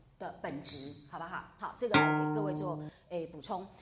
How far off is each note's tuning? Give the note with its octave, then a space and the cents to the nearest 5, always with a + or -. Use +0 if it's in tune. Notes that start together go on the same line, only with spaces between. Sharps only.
D#3 -45 A#4 -5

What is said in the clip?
的本质，好不好？好，这个来给各位做诶补充。